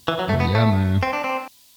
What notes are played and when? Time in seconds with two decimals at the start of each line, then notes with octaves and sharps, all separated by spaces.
0.08 E3
0.19 F#3
0.29 A3
0.40 B3
0.55 A3
1.03 C4
1.13 D4
1.24 C4